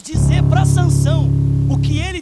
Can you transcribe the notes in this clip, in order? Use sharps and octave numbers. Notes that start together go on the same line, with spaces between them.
C#2 G#2